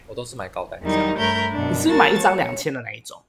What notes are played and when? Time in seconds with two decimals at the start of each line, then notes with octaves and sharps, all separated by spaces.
0.81 E2 D#3 F#3 G3 D#4
1.17 G2 A3 A#4 C#5 B5 G6
1.52 F#2 B2 F#3 D4
1.88 A#3 F#4 A#4 A5 C#6 A6
2.18 C#5